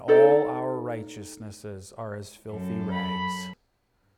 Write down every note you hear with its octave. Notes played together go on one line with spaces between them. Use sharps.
D#4 A4 D5
F#2 A4
B5